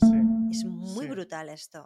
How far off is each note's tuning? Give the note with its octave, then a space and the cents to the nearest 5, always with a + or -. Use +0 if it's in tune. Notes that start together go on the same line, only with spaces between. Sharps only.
A3 +35